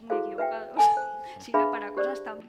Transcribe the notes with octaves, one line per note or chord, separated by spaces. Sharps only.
E4 F#4 G#4 A4 C5 F5
B4 E5 F#5 G5
A4 G#5 A5
C5
D4 G#4 B4 E5 F5 B5
G4 C5 D5